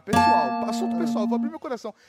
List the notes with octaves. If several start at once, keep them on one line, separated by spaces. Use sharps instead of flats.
A#3 A5